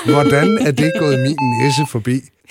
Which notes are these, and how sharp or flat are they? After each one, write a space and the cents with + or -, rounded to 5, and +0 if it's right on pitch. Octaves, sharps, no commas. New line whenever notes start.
A4 +45
C5 +30
A5 -15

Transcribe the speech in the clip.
Hvordan er det gået min næse forbi?